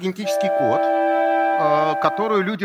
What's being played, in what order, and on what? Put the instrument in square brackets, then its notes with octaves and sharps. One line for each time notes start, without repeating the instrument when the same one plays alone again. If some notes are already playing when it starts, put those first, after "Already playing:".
[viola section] E4 [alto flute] D5 [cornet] G5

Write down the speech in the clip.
генетический код, э, которую люди